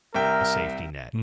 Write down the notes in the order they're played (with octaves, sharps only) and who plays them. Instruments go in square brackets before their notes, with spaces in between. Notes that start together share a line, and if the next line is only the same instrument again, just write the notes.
[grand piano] C2 E5 G5 [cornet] A#4